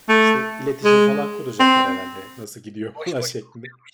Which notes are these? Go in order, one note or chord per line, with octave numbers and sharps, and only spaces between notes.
A3
G#3
C4